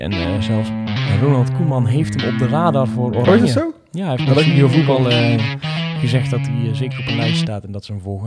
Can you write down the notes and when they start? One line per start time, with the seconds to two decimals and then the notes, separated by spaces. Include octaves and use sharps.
0.12 E3
0.24 C#3
0.37 A2
0.87 G#2
0.96 C3
1.06 C#3
1.15 C3
2.01 G#2
2.19 A2
3.13 G#2
3.25 G#2
4.19 D#3
4.26 C#3
4.38 D#3
4.51 C#3
4.62 C3
4.73 C#3
5.02 C3
5.11 D#3
5.20 C#3
5.39 C#3
5.64 D#3
5.76 E3
5.96 D#3
6.15 C#3
6.90 C3
7.08 C#3
7.21 D#3
7.28 E3